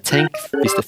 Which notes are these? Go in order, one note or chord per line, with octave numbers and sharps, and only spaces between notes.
F4 F#5 G5 A#5
D#5
C#4 G#4 A4 F#5
G4 D5 C6 E6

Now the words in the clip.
tenk hvis det